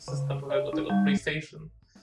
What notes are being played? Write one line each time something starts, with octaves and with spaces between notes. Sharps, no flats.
C#3
D5
D#4
G3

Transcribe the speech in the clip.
Systemowego tego PlayStation.